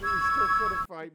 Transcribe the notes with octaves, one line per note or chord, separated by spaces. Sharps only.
C#6 E6 G#6